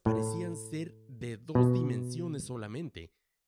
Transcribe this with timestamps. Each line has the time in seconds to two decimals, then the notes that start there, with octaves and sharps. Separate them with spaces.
0.06 A2
1.55 B2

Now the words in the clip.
parecían ser de dos dimensiones solamente.